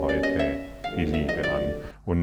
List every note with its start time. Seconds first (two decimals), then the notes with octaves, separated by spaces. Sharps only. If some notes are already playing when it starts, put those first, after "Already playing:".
Already playing: B2 G3 A#3 C#4
0.09 D5
0.23 D#5
0.39 E5
0.84 G#1 G2 D3 F3 A3 F5
1.14 E5
1.29 D#5
1.43 D5